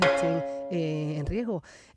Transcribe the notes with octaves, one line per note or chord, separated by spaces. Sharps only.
C#3